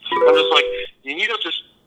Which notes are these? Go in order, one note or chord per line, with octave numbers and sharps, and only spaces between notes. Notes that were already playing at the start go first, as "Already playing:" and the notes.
F4 G4 G#4 B4